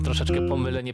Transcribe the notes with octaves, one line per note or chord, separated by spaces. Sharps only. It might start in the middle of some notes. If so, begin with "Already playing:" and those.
Already playing: D#2 D#3
F2 F3